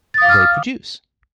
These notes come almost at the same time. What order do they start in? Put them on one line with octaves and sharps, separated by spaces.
A6 D#6 F5 D6 F6